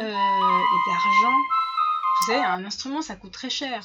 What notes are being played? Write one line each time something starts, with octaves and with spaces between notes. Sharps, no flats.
B5
D#6
C6
B5
C6
E6
D#6
C6
F#5